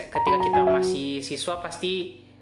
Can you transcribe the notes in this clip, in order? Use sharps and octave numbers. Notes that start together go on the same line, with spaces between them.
A#5
F#3 B5
A#5
F#3 G#5
E5